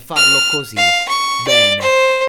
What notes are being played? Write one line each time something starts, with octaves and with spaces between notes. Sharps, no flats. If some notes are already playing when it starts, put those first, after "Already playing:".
F6
F5
C#6
D5
C5